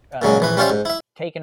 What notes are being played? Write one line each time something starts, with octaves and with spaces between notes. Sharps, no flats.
A#2 C#3 F#3 G#3
A#1 E3 B4
G3 C#4 F4 C5 C#5 E5
G#2
E4 E5